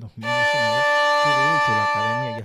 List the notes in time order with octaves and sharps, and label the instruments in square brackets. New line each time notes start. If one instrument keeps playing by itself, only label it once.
[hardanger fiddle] D5 A5